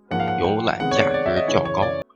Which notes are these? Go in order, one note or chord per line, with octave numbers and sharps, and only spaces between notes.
G#2 F3 A#3 F#5
F5
F#5
G5
C3 D#3 G#3 B3 F#5
C#5
D5
D5
E5
D#5
F#2 C#3 E3 C#5
C#5
D5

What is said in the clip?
游览价值较高、